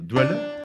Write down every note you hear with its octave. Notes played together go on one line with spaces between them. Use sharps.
D4